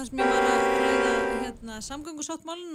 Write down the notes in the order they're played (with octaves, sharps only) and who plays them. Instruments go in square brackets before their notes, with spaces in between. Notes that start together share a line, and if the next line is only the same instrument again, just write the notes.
[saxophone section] A#3 C4 C#4 F#4 G4 B4